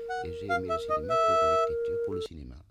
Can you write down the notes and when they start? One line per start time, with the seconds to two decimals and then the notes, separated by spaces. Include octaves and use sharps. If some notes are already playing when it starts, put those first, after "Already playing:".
Already playing: A#4
0.10 F#5
0.49 A#4 F5
0.65 A4 E5
0.76 A#4
0.90 D#5
1.03 B4
1.10 A#4 E5
1.23 A4
1.34 A#4
2.09 A4